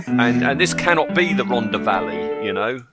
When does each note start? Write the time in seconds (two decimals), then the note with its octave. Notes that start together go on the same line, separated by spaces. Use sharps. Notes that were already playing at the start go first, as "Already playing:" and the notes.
0.07 B2
0.28 E2
0.48 E2
0.70 D4
0.89 D4
1.09 G3
1.30 G3
1.51 D4
1.72 A3
1.92 D4
2.12 A4
2.32 A4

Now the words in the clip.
and and this cannot be the Rhondda Valley. You know.